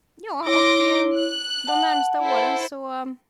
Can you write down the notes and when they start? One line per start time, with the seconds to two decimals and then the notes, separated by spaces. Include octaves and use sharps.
0.46 E4 C#5 C6 D6 A#6
1.18 F#6
1.67 F#5 A5
2.22 E4 A4 C5